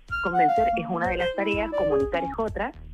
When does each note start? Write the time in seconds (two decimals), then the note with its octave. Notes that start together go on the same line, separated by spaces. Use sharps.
0.12 F6
0.34 F#5
0.49 F5
0.73 A#3
1.03 C5
1.18 C5
1.37 E4
1.73 D5
1.90 G#4
2.14 C#4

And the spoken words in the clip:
convencer es una de las tareas, comunicar es otra,